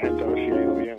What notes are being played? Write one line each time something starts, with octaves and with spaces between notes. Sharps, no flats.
D#2 D#3 F4 G#4
D#4 F#4
C#4 F4
F4